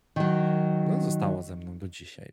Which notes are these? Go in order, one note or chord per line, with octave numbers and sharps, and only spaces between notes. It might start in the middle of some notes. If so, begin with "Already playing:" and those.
D#3 F#3